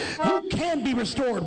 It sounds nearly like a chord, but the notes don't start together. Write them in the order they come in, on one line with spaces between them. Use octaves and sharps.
D#4 E5 G4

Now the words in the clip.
You can be restored.